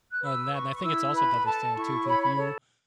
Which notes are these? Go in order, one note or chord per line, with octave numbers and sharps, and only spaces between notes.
F#6
B4 E6
B4 C#6
C#6
E4 E6
B4 B5
A4 A5
E4 C#6
C#5 B5
B5
A4 C#5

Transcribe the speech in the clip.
other than that, and I think it's also double standard too, because if you,